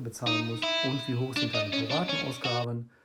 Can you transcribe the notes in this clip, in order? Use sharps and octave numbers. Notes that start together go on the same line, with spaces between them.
D#4
E4
D4
D#4
C#4
D4
C#4
F#4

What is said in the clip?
bezahlen musst und wie hoch sind deine privaten Ausgaben.